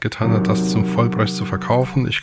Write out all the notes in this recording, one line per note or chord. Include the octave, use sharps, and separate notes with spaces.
C3 D#3 F#3